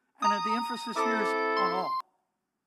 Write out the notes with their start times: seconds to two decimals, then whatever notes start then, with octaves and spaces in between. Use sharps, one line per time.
0.22 A#5 D#6
0.96 C4 E4 A4 D6
1.57 C6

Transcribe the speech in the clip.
and the emphasis here is on all,